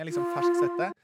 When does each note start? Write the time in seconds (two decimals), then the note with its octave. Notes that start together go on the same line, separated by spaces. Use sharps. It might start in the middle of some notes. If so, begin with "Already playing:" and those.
0.10 F4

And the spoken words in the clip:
er liksom fersk svette.